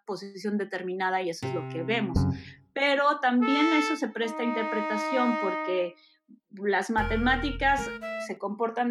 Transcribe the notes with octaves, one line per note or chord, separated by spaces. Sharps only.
C3
F#2 C#3
A4
D#4
E1 A3 A#4
A3 A#4
E5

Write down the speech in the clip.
posición determinada y eso es lo que vemos. Pero también eso se presta a interpretación porque las matemáticas se comportan